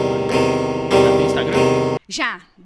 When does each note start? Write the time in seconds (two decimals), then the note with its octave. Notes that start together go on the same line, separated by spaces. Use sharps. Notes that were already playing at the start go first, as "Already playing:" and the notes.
Already playing: E2 C3 D#3 G3
0.29 E2 C3 D#3
0.91 E2 C3 D#3 G3
1.53 E2 C3 D#3